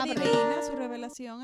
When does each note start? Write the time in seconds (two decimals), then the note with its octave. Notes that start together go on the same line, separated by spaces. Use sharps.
0.17 D4
0.25 A#4
0.33 D4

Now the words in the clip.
palabra... divina, su revelación,